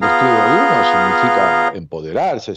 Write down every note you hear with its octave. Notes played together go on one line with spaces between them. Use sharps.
B3 F4 G#4 F5 A#5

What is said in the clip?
destino de uno significa empoderarse,